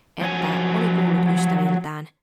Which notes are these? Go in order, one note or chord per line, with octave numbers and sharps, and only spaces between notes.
F3 F#3 C#5 G#5